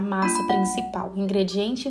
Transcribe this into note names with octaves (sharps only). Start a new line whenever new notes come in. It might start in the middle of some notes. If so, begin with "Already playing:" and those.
A#3 D4 F4 B5
B5
F#5